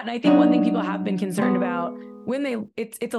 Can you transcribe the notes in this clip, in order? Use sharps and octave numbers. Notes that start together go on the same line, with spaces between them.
F#3 D4 D#4 F#4
G#3 B3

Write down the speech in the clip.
And I think one thing people have been concerned about when they it's it's a